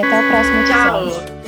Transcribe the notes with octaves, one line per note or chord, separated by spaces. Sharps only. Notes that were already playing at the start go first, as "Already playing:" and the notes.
C#4 B4